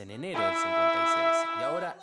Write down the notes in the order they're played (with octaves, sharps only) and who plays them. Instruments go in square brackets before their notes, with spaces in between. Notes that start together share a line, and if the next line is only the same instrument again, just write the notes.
[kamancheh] E4 E5